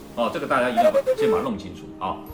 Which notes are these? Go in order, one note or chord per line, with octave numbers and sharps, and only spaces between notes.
F5
D#5
C#5
C5
A4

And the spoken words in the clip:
哦，这个大家一定要把先把它弄清楚啊。